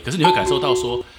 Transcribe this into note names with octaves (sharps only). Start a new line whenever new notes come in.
F#4 A5
F#4
F#4